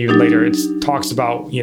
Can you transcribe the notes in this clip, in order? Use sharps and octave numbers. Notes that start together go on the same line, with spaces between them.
F#3 D4 D#4 G4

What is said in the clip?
even later, it talks about you